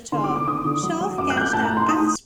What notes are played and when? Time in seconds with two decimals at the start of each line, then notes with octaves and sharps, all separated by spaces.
0.12 D3 C6
0.24 D6
0.29 D3
0.36 D6
0.48 D3 D#6
0.65 D3
0.83 F#3
1.01 F#3
1.18 F#2 D6
1.30 F#6
1.36 F#2 G6
1.41 F#6
1.53 A2 A5
1.65 A#5
1.71 A2
1.77 C6
1.89 D#4 D#6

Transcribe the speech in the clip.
چاه. شاه گشتم قصر